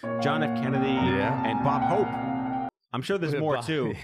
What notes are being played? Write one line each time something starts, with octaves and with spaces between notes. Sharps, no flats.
A#2 C#5
F5
F#5
A#2
C2
G5
C2 A#5
A5
C2
A5
G#5
C2
F#5
G5
F#5
A#2 F5
F#5
C2
G5
F#5
G5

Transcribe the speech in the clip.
John F. Kennedy, Yeah. and Bob Hope. I'm sure there's more Bob- too.